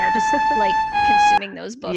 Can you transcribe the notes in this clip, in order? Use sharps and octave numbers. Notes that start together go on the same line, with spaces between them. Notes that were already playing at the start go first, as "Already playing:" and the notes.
Already playing: A5
G#5